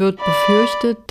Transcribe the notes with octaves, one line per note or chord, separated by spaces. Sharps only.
D5 B5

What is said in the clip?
wird befürchtet,